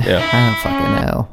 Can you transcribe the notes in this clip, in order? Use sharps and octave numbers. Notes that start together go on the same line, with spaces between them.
E4
C#4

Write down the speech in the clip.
Yeah. I don't fucking know.